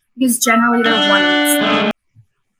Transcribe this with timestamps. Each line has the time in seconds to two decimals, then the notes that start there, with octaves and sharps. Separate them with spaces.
0.46 E6
0.72 F#5
0.86 D4
1.61 G#3 A3